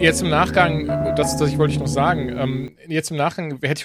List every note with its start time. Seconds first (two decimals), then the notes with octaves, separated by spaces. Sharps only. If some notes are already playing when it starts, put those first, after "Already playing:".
Already playing: D#2 C#5
0.09 C4
0.32 D#2
0.55 D3 D5
0.77 D3
0.89 E5
1.00 D#2
1.06 E5
1.22 C4 G#5
1.46 D3
1.68 D#2
1.92 B3
2.13 B2
2.37 B2